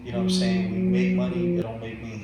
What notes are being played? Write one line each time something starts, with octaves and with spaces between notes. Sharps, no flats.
F#3
F#3
F3